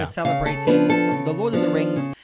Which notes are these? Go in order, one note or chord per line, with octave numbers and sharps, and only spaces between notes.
C#3 F5
A4
F3 B3 D4 B4
A4
C#3
F3 B3 D4
C#3